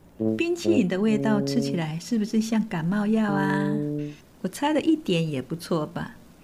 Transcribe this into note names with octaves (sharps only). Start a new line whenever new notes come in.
A2
G#2
C#3
D3